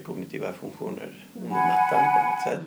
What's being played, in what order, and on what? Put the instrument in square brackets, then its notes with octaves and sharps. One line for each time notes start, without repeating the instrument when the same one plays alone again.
[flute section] F#5 G#5 B5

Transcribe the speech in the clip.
kognitiva funktioner under mattan på något sätt.